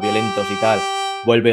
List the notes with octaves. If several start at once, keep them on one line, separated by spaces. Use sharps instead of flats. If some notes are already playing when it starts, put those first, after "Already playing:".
G4 G5